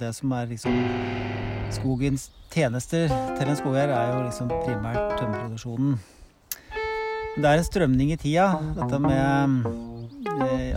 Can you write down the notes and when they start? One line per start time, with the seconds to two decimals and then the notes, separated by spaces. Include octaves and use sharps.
0.65 G#2 B2 F4 G4
3.10 C4
3.28 F4
3.46 A4
3.58 G4
3.80 F4
3.95 G#3
4.12 G#4
4.50 E3
4.68 D4
4.94 G#3
5.10 E4
5.33 F#4
6.72 A4
8.53 D#3
8.82 B2
9.04 D#3
9.65 A#2
10.26 G#4
10.41 C4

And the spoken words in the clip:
det som er liksom Skogens tjenester til en skogeier er jo liksom primært tømmerproduksjonen. Men det er en strømning i tida, dette med eh,